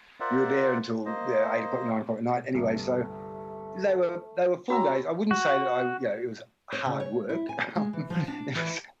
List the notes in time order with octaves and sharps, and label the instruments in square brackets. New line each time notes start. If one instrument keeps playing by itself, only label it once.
[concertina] F4 A#4 C5 D5 E5 F#5
A#3 C5 D#5
[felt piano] G1 C2 [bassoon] A3
[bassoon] C#4 [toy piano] F#4 [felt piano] G5 E6 A#6 [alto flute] A#5
[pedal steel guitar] F#4
[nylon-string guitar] C#5
C#3
C#5
E4
G#5
G#3
E3
F3
D4
E3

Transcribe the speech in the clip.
you were there until eight o'clock, nine o'clock at night. Anyway, so they were they were full days. I wouldn't say that I you know it was hard work. it was